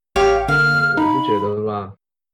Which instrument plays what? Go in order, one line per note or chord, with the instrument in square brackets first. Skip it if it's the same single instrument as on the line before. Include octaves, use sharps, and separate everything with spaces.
[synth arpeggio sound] A1 [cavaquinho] G4 C#5 F5
[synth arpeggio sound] D3 A#3 [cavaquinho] F5 [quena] F6
[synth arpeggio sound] D#4 [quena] B5